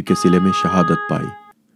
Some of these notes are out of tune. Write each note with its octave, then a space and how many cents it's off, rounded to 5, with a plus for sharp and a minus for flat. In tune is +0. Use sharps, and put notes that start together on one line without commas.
G#4 -5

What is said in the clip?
کے سلے میں شہادت پائی۔